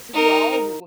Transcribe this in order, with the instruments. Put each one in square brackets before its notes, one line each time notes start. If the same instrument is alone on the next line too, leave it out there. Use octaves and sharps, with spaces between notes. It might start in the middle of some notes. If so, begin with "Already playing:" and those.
[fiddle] D#4 A#4